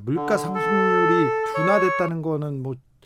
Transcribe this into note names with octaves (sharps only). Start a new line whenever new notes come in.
D3
A4
C#5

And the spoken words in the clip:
물가 상승률이 둔화됐다는 거는 뭐